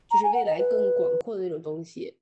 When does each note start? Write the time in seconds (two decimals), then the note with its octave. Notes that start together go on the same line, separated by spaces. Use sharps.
0.11 A#5
0.24 G#5
0.34 F#5
0.46 D#5
0.58 B4